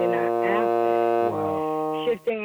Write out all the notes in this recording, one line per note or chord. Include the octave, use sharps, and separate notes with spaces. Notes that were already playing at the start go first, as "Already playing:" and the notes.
Already playing: A#2
D#3